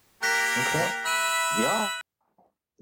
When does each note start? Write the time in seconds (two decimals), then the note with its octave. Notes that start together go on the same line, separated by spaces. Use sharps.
0.23 A#3 G4 A#4 F#6 A#6 B6
1.06 E5 B5 F#6 D#7